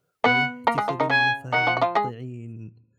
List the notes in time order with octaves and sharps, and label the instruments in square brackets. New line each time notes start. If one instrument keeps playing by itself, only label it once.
[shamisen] B3 B4 [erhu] F#5
[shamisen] A#3 A#4
G#3 G#4
F3 F4
D#3 D#4
[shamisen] C#3 C#4 [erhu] G#5
[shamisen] D#3 D#4 [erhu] F#5
[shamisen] F3 F4
F#4
F3 F4
G#3 G#4